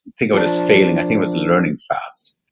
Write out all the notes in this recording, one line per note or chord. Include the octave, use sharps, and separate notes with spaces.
F3 D4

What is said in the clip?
think of it as failing. I think it was learning fast.